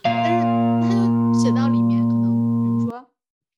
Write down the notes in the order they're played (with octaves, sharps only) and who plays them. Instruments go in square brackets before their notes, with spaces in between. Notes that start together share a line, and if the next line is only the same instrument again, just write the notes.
[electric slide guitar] A#2 F5